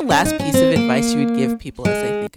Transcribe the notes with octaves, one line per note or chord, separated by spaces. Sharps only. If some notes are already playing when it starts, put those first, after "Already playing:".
C#4
D#4
C#4
C4
A#3
G#3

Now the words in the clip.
last piece of advice you would give people as they think